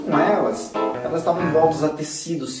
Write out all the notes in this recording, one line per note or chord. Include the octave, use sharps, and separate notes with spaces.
A#3 E4 F4 G#4
G#3 C4 E4 A4
B2
D#2 A#2 C#5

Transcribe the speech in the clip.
com elas, elas estavam envoltas a tecidos